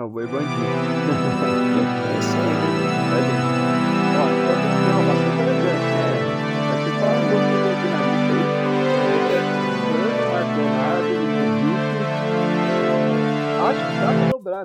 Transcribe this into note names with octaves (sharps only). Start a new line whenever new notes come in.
C3 E3 B3 D6
E6
B2 G3 B3 E6
E6
A2 E3 G3 B3 F6
E6
C3 E3 B3
C3 E3 G3 B3
C3 E3 G3 B3 E6
E6
D6
C3 E3 A3 E5
D3 A3 D5
D3 G3 B3
D3 G3 B3
D3 G3 B3 C5
B4
B2 A3 B4
D5
D3 A3 E5
C5
E5
D3 A3 D5
C5
D3 F3 A3 E5
F5
E5
D3 A3
F5
E5
C3 E3 A3 F5